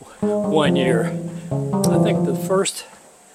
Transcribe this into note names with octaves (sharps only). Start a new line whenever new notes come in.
G#3
G3
F3
E3
C#3
G3
F3
E3
F3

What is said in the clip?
one year. I think the first